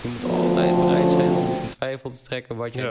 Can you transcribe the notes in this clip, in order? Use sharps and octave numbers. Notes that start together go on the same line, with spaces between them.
D2 D3 F3 B3
C4
C#4
C4